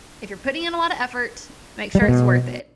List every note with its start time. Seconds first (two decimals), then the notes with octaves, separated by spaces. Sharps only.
1.95 G3
2.02 G#3
2.08 B2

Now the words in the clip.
if you're putting in a lot of effort, make sure it's worth it.